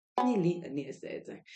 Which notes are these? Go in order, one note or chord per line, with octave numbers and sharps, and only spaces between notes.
B3 C#4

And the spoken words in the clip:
תני לי, אני אעשה את זה.